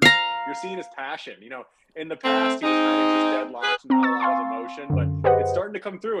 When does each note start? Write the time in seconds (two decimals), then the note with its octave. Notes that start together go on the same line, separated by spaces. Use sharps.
0.02 F5 A#5
2.24 A3 C4
2.63 G#3 C4 D#4
3.62 G#4 B4
3.90 C4 A#5
4.03 C#6 E6 A6
4.20 F5 G#5 C6 C#6
4.90 F#2 D3
5.24 G4 G#4 B4 C5 D#5 F#5